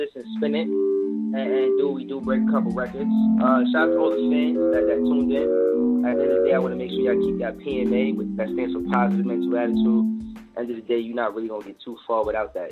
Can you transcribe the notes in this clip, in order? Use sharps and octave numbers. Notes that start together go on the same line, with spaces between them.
A3
D4 G4
A3
D4 G4
F#3
A3 C4
F#3
A3 C4
B3
E4 G#4 C5
B3
E4 G#4 C5
B3
D#4 F#4 A#4 C#5
B3
D#4 F#4 A#4 C#5
F#3
A3 C4 D#4 G4
F#3
A3 C4 D#4 G4
G3
C4 F4
G3
C4 F4
A3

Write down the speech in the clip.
this and spin it and, and do we do, break a couple records. Uh, shout out to all the fans that, that tuned in. At the end of the day, I want to make sure y'all keep y'all PMA, with, that stands for positive mental attitude. End of the day, you're not really gonna get too far without that.